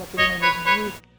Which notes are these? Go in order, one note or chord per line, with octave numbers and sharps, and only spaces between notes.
C#5 D#5
B4 C#5
B4 C#5